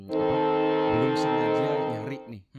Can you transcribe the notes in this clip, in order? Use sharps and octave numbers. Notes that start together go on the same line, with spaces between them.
D#3 C4 D#4 A4